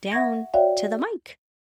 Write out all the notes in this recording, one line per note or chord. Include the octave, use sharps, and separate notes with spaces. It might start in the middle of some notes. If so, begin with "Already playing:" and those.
E5 F#5 C#6 G#6 A#6
F#4 C#5 D5 E5 F5 G5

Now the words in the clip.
down to the mic.